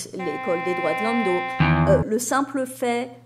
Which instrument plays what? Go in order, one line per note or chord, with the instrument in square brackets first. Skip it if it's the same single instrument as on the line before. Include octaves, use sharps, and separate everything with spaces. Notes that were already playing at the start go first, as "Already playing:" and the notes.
[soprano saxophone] C4
[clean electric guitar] E2 [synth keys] D#3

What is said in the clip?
l'école des droits de l'homme. Donc le simple fait